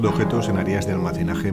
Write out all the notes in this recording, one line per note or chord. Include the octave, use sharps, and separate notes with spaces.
C#3 E3 F3 G3 G#3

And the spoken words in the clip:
de objetos en áreas de almacenaje